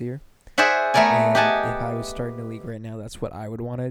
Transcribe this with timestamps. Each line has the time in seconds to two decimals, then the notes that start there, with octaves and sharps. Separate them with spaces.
0.58 G#4 C5 D5 E5 F#5
0.94 A3 B3 A#4 D5 G#5
1.35 G4 D#5 F#5 G#5 A5